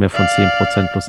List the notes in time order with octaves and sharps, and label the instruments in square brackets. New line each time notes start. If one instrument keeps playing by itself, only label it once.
[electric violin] D5 F5